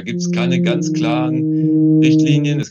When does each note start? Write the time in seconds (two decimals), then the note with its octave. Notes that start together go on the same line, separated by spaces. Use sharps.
0.09 F3
0.71 D#3
1.63 D#3
2.25 D3